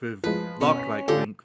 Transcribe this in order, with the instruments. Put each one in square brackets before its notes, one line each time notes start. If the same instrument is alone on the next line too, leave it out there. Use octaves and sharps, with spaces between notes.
[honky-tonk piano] F3 G#3 [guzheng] B4
[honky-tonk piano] B2 [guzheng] C#4
[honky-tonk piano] C#5 B6
[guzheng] D3 G4 [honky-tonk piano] A3 F4 A4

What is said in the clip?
with locked light link